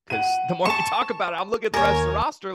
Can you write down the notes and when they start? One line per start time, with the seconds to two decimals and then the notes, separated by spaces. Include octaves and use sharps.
0.10 F#5 D#7
0.65 A5 C#6 E7
1.74 D#2 A#4 C#5 G#5